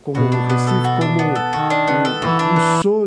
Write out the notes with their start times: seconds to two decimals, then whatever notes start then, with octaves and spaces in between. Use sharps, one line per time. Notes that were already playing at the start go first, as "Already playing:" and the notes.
0.15 B2 F#4
0.32 D4
0.50 B3
0.67 A4
0.84 F#4
1.01 D4
1.19 B3
1.35 A4
1.53 D#3 F#4
1.70 D4
1.87 B3
2.05 A4
2.22 E3 F#4
2.39 D4
2.56 B3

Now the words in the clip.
como o Recife como o Rousseau